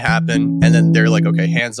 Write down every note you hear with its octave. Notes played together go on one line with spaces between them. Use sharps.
E3
C#4
E3